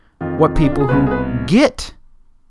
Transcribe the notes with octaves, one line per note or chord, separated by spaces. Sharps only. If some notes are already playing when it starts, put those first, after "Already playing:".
F2 D#3 F4
F4
D#4
D4
F4
G#4
C2 B2 B4
G#4
B4